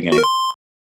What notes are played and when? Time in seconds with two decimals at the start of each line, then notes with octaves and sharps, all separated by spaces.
0.12 F#4
0.18 A#4
0.24 C6